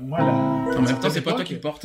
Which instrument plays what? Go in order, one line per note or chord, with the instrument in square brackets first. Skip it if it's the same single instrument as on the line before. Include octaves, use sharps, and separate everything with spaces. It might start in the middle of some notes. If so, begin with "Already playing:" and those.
[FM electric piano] A#2 D3 G#3 [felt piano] C4 A#5 [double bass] E4
[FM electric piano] A#4 B4 F#6